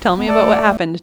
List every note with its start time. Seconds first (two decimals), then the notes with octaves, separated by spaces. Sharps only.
0.18 B3
0.27 A3 A4 D5